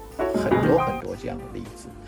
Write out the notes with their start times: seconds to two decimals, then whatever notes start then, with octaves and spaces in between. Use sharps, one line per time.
0.19 E4 F#4 A4 C#5
0.34 F#2 F#3 G#3
0.50 D#1 G#1 D2 B2 G#4 A#6
0.62 D3 D#3 F3
0.76 C5 F#5 G5 C6 D#6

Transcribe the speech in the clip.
很多很多这样的例子。